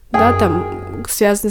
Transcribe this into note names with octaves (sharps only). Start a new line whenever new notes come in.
F#2 G#4 A#4 G5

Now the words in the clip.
да, там, связаны